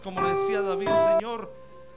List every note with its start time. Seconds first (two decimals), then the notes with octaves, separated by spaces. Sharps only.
0.17 G4
0.86 E4